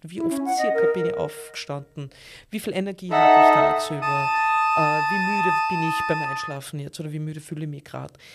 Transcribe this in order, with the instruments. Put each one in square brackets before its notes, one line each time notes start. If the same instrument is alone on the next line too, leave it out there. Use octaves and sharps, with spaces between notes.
[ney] E4
C#4
F#5
D#5
A#4
[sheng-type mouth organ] D#4 A4 [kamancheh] E5 F#5
[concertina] A5 D#6